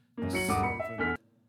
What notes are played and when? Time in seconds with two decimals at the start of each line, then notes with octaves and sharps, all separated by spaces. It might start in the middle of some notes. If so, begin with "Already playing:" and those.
0.17 F#2 A#3
0.33 F#3 C#7 F#7
0.48 D#1 G2 D3 F#5 D6 D#6
0.63 B5 C#7
0.80 E5
0.98 E2 D3 A4 F6 B6